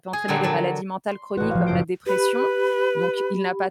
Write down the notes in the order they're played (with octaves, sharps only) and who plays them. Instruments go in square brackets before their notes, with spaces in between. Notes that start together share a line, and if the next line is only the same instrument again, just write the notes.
[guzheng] G#4
A#2 D3 F#3 G3 F#4
F#3 A5
[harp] C6
[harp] A1 F#4 [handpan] B4
[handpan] F3 F5
[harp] F#1 C5 D7
[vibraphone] G4 B5 [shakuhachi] B4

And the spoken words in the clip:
peut entraîner des maladies mentales chroniques comme la dépression. Donc, il n'a pas